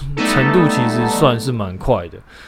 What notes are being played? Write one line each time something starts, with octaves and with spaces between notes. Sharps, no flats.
G3 A3 B3 D#4 A4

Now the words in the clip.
程度其实算是蛮快的。